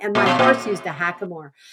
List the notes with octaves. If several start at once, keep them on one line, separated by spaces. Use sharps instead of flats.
A#2
B2
A#2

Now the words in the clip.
And my horse used a hackamore.